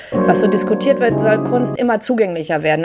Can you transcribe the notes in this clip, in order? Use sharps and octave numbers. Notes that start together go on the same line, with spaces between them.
F#3 G3 A#3 D4 C5 C#5
C#3 D#4 E4 G4 G#4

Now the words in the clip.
was so diskutiert wird, soll Kunst immer zugänglicher werden.